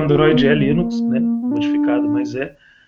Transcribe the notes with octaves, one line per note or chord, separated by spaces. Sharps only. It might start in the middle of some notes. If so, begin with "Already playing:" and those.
F4
F4
B3
A#3
G#3
A#3
A#3
A#3
B3
D4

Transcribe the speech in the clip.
Android é Linux né modificado mas é